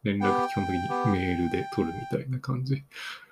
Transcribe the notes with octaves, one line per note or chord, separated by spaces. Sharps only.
B3 G4 G5
B3 G4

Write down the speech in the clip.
連絡基本的にメールで取るみたいな感じ。